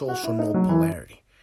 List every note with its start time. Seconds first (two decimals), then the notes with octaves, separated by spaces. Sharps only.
0.08 F#4
0.23 E4
0.39 D#4
0.54 F#3
0.69 E3